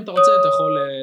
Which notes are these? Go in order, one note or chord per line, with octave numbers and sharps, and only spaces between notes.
C#5 D#6